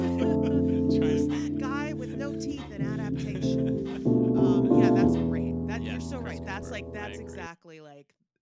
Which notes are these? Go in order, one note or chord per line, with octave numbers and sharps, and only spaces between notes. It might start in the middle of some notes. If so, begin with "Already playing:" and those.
Already playing: F2
D3 A3
F2
D3 A3
D3
A3 E4
D3
A3 E4
D2
C3 E3 A3 C4
D2
C3 E3 A3 C4
C2
B2 A3 D4 F4
C2
B2 A3 D4 F4
E2